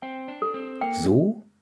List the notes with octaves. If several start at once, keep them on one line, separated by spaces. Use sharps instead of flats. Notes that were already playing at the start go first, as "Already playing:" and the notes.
C4 G5
D4
A4
C4
A#3 G5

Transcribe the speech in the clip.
So